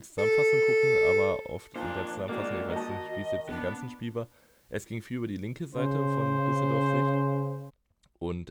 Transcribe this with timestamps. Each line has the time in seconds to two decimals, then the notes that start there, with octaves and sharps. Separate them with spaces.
0.19 A4
1.76 F2 A#2 D4 C5
2.29 D#3 G#3 A#3 F4 F#4 D5
2.72 D#3 D#5 A5
3.49 B3 D4
5.75 C#3 C5